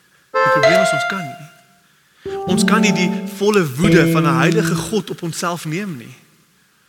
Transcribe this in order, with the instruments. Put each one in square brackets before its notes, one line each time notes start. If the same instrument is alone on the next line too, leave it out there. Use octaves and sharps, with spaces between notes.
[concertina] A4 C5
[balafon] E5 [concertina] F5
[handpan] G4
F#3 G3 A3
[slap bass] E3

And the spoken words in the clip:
Die probleem is ons kan nie. Ons kan nie die volle woede van 'n heilige God op onsself neem nie.